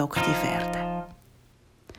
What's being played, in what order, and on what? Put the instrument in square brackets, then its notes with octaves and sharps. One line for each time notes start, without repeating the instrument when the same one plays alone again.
[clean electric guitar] F3 D#4 F4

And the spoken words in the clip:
aktiv werden?